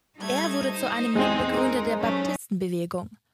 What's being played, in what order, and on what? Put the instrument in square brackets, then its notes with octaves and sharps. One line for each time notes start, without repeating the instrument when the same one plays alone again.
[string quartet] G3 A3 G#6 [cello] D#4
[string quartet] C5
[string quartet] E2 C4 G#4 [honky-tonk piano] G#3 C5
[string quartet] A#4
F#3 A3 C#4